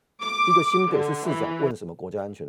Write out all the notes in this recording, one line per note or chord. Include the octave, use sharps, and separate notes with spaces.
D6
D3
E3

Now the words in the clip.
一个新北市市长问什么国家安全？